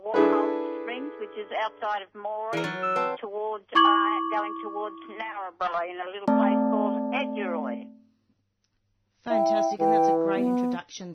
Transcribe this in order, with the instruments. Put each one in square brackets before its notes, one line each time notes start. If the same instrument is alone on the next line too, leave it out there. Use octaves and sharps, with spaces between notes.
[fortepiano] D4 E4 G#4 A4 B4
[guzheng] E3 A#4 [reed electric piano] E4 G#4 D5
[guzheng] F#3 [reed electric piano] A6
[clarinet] E6
[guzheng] C4 [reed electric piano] B4 F#5 A5
[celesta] E4 C#6 D6 G#6 F#7
[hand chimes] A3 C4 D5 A5
[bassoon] E4 [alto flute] G5
[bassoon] E3 [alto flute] G5
[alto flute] B3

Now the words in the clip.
Waterholes and Springs, which is outside of Moree, towards, uh, going towarra in a little place called Edgeroi. Fantastic, and that's a great introduction.